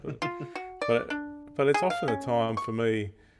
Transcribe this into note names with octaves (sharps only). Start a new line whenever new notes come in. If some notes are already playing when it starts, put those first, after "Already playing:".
F4
F#4
D5
D4
G#4
F5
C#4
C#6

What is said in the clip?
but, but but it's often a time for me